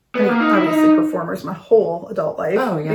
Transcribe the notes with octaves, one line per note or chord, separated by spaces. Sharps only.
B3
A#3
D#4
E4
D#4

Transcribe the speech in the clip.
I mean, obviously performers my whole adult life Oh, yeah.